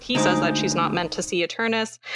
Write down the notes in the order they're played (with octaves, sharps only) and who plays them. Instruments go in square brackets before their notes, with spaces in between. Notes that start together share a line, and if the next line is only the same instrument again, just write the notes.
[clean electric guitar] D2 G#3 [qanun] D#4 C5 D6